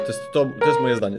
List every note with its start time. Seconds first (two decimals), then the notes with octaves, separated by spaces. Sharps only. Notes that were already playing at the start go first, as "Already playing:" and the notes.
Already playing: C#5
0.61 A#4